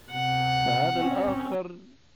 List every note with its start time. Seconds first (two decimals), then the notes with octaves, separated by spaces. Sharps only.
0.11 C3 F#5
0.95 C4 C#4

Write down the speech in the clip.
فهذا الآخر